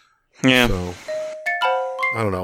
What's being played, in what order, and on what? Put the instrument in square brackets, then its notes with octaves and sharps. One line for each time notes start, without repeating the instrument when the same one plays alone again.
[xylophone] D#5
F5 A6 C#7
C5 F#5 A5 B5 F6
C6 C#6 C7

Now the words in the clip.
yeah, So I don't know.